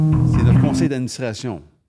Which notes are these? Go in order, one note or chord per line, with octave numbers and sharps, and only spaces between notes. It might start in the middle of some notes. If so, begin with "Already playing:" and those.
Already playing: D#3
E1
E1
C3 F#3
G#3